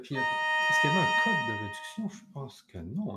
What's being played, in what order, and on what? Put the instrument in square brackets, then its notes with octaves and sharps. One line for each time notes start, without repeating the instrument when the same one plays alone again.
[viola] D#5 A#5